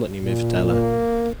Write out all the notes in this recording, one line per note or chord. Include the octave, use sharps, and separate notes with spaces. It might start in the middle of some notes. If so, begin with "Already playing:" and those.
A#2
A#3